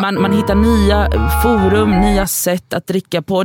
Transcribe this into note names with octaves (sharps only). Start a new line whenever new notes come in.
G2 A#2 E3 A#4 B5
D2 D4
F5 G#5 C#6 D#6
F#2 A4 F#5 A5
D#4 C#5
F1 F#5 G#5 C7